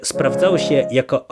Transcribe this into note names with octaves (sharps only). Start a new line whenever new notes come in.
C#3 F3 G#3 C#5
D#5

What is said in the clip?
sprawdzały się jako